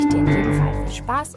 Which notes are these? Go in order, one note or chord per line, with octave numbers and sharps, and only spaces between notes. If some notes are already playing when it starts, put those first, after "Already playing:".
Already playing: D4
G1
D3
G1